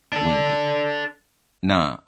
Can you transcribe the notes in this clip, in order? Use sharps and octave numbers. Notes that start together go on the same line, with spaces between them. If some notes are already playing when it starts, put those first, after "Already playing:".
D4 A4